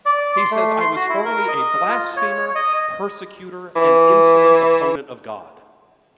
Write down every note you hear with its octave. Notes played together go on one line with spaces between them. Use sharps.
D5
C6
A3
C6
F#4
E4
A#4
D#5
F4
C#5
D#5
E3